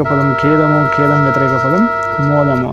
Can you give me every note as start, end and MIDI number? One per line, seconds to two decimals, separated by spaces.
0.05 2.61 70
0.05 2.61 76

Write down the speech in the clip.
పదం ఖేదము ఖేదం వ్యతిరేక పదం మోదము